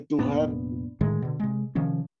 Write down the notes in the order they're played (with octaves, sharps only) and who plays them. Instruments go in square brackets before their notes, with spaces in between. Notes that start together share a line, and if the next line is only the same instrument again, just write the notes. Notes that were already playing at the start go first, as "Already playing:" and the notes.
[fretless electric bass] F1 A#2 B3 D4
D2 A2 D#3 G#3
B2 D3
C3 G#3
C3 D#3 F3 C#4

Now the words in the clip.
Tuhan?